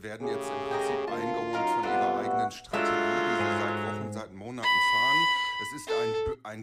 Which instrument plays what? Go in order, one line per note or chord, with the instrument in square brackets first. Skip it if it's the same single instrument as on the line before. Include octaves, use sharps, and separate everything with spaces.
[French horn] C#3 [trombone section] A3 G4 G#4
[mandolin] A#4 D#5 G5
[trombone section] D2 A#3 [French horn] F4 [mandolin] A5
[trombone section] F#2 F#3 D#4 [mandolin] A#4 F5 A#5
[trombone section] C3 G3 B3 [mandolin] A4 B4 D5 [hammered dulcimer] E5 F#5
[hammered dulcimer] F#4 B5
[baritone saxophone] F#3 [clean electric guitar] G#3 D4 [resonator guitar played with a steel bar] A3 E5 [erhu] F4
[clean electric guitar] G#2 G#4
[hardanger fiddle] B5
A4